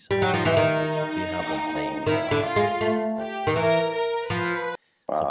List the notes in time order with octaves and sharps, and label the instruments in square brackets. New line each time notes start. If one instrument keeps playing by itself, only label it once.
[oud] G3
[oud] F#3 [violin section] D#4
[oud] F3
E3
[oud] D#3 [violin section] D#4
[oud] D#3 [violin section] E4
[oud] D3
[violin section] F4
[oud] G#3
A3
[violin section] G4
[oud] D#3
[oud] E3 [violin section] A#4
[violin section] A#4
[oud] F3 [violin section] B4